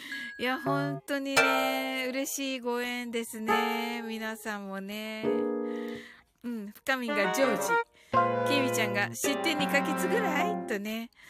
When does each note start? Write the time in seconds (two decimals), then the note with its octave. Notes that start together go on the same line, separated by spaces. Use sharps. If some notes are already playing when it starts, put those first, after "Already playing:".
0.12 G#6
0.66 D3
1.36 A#4 D5 E5 G5 A5
3.48 G#4 A4 D5 F#5
5.23 A#3 D4 G#4 B4
7.08 D4
7.23 G#3 D#4 F#4 F#5
7.42 C#3 A#3 C4 D4
7.57 F2 C#3 G3
7.68 A#4
8.14 A#2 G#3 F4 B4 C5 F5
9.24 A2 G3 C4 G4 G#4 D5
9.59 F#3
10.39 F4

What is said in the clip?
いや、本当にね、嬉しいご縁ですね。皆さんもね。うん、深みがジョージ。キミちゃんが知って2ヶ月ぐらい？とね。